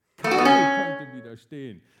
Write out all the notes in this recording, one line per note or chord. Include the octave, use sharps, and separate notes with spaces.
A3
F#4
B3
C#4